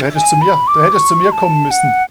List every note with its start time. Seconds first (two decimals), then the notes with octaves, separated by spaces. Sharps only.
0.16 G#5
0.42 B5
0.68 D6
0.94 C#6
1.32 A5
1.71 F#5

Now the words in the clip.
du hättest zu mir, du hättest zu mir kommen müssen.